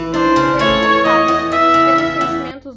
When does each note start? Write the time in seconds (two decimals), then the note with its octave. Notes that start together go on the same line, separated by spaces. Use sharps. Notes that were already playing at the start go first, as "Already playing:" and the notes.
Already playing: E3
0.14 D4 C5
0.36 C#3
0.59 A3 C#5
0.83 E3
1.05 E2 D#5
1.28 E2
1.52 E3 E5
1.74 C#3
1.98 E2
2.21 E2